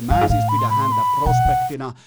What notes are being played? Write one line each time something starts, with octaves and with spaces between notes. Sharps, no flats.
G2 F5
G#2
A2 F5
B5
C6
B5
C6
B5
B2 F#5
C3